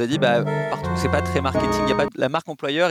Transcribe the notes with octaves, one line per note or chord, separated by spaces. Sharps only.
D3 G3
A4 A#4 E5
F2 F#4 C5
B1 G#3 D#4 A#5 C#6